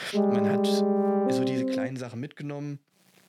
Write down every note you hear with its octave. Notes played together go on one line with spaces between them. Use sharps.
G3 G#3
C4